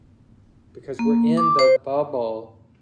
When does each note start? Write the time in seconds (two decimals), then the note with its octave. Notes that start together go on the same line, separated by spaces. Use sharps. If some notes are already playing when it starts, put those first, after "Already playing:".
0.99 A#3
1.37 D6
1.59 C5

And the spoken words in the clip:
Because we're in the bubble